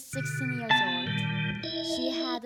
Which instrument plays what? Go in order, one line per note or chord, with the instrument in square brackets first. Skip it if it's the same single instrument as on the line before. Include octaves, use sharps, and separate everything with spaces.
[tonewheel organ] B2 D3
[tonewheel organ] C3 B3 [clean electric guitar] A5
[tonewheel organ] A#2 D#3 G3
E4 D#5 E5